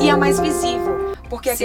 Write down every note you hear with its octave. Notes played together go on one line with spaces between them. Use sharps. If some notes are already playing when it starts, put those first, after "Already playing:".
Already playing: F3 G4 G#4
G4
G4
F4
F4
G4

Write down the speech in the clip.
E a mais visível, porque a Sim.